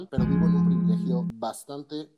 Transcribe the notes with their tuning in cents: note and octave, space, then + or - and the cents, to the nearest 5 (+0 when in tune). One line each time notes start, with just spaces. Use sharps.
F3 -10 G#3 +0